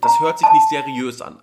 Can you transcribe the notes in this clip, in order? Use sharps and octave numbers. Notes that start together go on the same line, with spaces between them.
A#5
A5